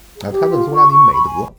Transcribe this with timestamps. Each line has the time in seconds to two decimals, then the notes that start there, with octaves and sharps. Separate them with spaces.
0.16 G#4
0.32 G4
0.49 F4
0.74 C#6
0.90 C#6
1.12 B5
1.25 G#5